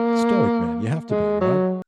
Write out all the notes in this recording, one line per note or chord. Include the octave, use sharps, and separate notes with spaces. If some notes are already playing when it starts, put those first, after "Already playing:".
Already playing: A#3
G#3
F#3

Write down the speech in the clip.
stoic man. You have to be right Yeah.